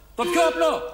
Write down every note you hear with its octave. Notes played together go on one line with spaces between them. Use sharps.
F4
B4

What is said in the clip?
Το πιο απλό.